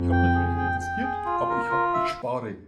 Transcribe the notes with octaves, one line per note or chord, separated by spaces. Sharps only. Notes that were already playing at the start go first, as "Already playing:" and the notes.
Already playing: F2
G5
G#4
G5
G5
G#4
F4
A#4
F4
E5